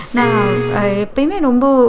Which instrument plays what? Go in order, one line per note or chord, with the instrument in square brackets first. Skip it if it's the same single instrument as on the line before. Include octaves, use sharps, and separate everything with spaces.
[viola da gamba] B2 G#4 [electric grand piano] A#3 F#5 C7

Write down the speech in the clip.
நான் எப்பயுமே ரொம்ப